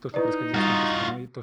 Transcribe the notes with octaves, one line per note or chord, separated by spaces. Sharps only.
D#4 E4 B4 D5
G3 F4 F#4